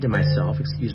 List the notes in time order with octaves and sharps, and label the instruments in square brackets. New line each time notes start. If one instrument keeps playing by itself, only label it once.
[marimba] F#2 D3 C5 A6